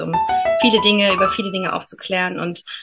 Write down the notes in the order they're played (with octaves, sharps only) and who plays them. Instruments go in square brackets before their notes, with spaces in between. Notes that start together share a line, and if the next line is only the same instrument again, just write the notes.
[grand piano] A5
F#5
E5
A5
B5
C#6
D6
E6